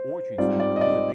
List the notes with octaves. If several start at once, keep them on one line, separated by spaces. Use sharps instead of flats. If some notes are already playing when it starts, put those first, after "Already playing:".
Already playing: C5
G#2 G3 C4 F4 D5
D5
D#5
D5